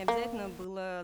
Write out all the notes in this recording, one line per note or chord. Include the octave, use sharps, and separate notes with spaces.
A#3